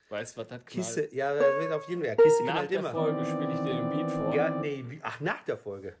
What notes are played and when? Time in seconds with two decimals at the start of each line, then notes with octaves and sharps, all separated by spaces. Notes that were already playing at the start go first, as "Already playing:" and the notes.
1.40 C#5
2.18 A#4
2.96 D#3 E3 B3 C4 D5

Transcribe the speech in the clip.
Weißt du, was das Kiste, knallt? ja, das wird auf jeden Fall. Ja, Kiste Nach der immer. Folge spiele ich dir den Beat vor. Ja, nee, ach, nach der Folge.